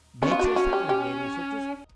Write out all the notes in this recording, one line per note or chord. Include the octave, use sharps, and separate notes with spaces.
B3 C#4
F4
D4 F#4
C#4 F#4
G4
G4